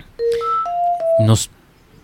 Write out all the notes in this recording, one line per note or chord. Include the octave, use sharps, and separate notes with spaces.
A#4
E6
F5
E5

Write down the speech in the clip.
nos,